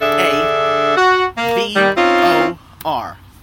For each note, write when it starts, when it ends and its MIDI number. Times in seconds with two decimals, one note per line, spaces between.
0.01 0.95 50
0.01 0.95 62
0.01 0.95 68
0.01 0.95 69
0.01 0.95 76
0.96 1.24 66
1.36 1.62 58
1.75 1.90 51
1.75 1.90 55
1.96 2.46 60
1.96 2.46 61
1.96 2.46 63
1.96 2.46 65